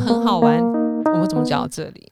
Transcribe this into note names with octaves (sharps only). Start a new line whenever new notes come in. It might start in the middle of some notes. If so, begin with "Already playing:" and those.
Already playing: B3
A#3
A#3
D#4
D#4
B3